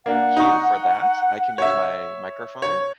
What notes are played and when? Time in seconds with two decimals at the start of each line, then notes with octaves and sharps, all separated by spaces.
0.06 A#3 D4 F#5
0.37 D#4 C#6
1.58 C#5 E5
2.62 C#5